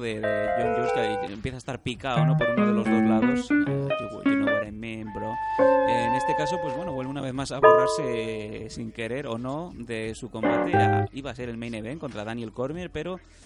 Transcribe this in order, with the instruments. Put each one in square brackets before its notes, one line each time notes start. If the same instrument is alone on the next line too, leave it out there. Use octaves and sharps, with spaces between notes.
[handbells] C5 D#5 E5
F5
A4 B4
B4 G5
[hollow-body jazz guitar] D#3
D5
G#3
A2
B3
D4
C#3
D#5
C#4
D5
[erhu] A5
[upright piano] C#4 C5
[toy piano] F4 A4 D#5 B5 C6
[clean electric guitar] F#3 D4 C5
[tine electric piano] G#2 C#5 F5 [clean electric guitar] G4